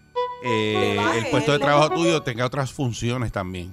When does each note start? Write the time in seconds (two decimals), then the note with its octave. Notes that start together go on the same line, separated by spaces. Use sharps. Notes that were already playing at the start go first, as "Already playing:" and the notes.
0.16 B4
0.46 B4
0.74 F#4
1.04 E4
1.32 D4
1.61 C#4
1.76 E4
1.90 F#4
2.04 C#5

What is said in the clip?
eh, Te el puesto de trabajo tuyo tenga otras funciones también.